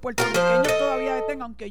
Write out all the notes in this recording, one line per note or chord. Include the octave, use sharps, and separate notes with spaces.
F4 F#4 A#4
F3 C5
A4 D#5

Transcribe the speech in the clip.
puertorriqueños todavía estén, aunque